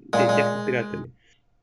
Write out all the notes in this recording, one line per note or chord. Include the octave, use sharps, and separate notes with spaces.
A#2 G#3
G#3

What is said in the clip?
те, тяхни приятели.